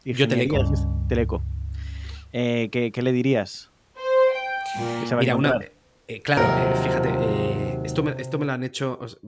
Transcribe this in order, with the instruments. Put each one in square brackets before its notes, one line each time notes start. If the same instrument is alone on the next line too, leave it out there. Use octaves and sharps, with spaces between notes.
[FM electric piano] C#2 G2 C#3
[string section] C5
G5
A#2
[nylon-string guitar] D#2 F#3 D#4 [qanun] C3 [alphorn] F3 [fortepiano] A#4